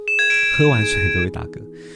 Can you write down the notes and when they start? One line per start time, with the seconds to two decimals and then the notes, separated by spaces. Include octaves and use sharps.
0.08 E7
0.19 G#6
0.30 D7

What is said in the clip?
喝完水都会打嗝。